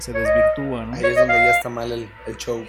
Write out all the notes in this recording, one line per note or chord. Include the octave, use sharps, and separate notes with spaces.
C#5
D#5
C#5
D#5
F5